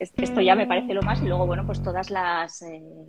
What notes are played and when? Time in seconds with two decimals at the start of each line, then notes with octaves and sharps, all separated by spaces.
0.18 B3
1.02 F#1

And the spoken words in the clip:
esto ya me parece lo más y luego, bueno, pues todas las,